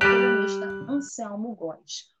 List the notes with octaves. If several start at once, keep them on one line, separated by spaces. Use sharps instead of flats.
G3 G4 F#6